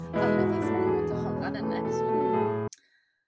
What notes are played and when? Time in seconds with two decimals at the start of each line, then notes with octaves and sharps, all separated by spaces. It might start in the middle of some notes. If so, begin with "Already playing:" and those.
Already playing: E2
0.13 B2 G#3 B3 E4
0.37 G#2 F#4
0.50 E4
0.62 F#3 A3 D4
0.74 F#4
0.87 E2 G#4
1.11 B2 G#3 B3
1.36 C#3
1.60 E3 A3
1.84 B2 A4
2.08 A3
2.13 F#3
2.21 A4
2.33 A2 G#4